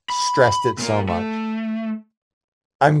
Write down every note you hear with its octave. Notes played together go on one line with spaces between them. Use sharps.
B5
A#2 A#3
A3